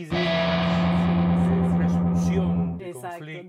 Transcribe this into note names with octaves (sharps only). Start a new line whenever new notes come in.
E2 F3 E5